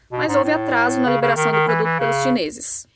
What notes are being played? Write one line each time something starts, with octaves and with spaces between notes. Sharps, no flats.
B2
G#2
A2
C#3
C#3
D#3
D#3
E3
E3
C#3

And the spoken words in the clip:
mas houve atraso na liberação do produto pelos chineses.